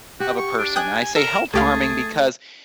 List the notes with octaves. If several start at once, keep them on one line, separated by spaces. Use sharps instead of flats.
F#4 G4 F#5
C#6
D4 D7
G5 G#5 D#6 F#6
A4 A#4 E7
C#2 A3 G4 G#4 F5 A6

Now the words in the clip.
of a person. And I say health harming because